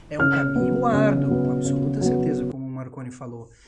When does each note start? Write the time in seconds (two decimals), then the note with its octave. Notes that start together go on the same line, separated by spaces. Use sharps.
0.19 C#3 F6
0.56 F#3 B3
0.93 C#3
1.28 F#3 B3
1.65 C#3
2.01 F#3 B3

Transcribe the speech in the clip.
É um caminho árduo, com absoluta certeza, como o Marconi falou.